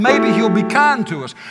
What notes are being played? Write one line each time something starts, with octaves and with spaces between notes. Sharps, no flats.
A3 E4 F#4 G4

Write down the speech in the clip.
maybe he'll be kind to us.